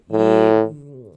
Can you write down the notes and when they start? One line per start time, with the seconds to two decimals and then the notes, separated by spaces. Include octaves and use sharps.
0.11 A2